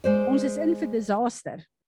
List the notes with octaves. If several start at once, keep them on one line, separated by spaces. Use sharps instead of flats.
G#3 C5 D5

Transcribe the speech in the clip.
ons is in vir disaster.